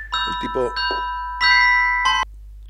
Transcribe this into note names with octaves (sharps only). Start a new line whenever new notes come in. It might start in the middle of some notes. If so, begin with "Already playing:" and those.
Already playing: A6
B5 E6 G6
B5 E6 G6
B5 E6 G6 B6
C7
B6
A5 C6 G6